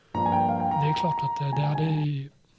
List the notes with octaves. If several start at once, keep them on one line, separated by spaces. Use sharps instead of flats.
G2 F3 A#3 A#5
G#5
G5
F5
G5
A#5
A#5
A#5
A#5
D2 D3 G3 G#5
G#5
G#5
G#5